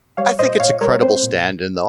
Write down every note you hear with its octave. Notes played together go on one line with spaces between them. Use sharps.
G3 C#5 F5
A#2 C5 D#5
A#2 C#5 F5
G3 A#4 C#5
C4 C5
A#2